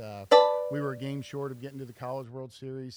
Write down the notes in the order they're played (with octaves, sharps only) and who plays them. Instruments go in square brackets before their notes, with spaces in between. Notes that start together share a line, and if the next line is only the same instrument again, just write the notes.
[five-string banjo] B4 D5 A5 B5